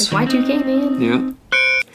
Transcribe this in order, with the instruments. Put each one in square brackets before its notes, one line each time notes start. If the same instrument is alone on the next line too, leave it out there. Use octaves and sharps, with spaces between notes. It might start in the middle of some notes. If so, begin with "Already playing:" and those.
[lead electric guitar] D#3
C4 D#4
[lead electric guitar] C5 [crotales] F#6 C#7 D7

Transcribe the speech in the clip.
it's Y2K, man. Yeah.